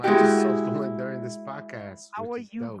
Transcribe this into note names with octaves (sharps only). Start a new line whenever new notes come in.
G#3 E4 F#4 G4